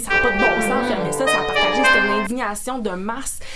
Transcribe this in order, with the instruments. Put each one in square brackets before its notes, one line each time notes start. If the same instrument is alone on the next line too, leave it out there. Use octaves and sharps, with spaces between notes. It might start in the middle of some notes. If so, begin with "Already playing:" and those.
[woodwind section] D2 [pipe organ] G4
[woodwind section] D3 F3 A#3 [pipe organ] G4
[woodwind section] G2
D3 G3
[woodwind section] D3 [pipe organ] D#5
[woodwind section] G3 A#3 D4 G#4 [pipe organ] D5
[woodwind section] C3 [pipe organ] C5